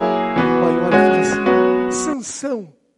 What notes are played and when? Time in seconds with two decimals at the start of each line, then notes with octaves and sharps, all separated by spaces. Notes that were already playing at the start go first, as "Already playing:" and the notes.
Already playing: F#3 A#3 E4 G#4
0.36 E3 B3 F#4
0.91 G#3 C#4 F#4
1.46 F#3 B3 F#4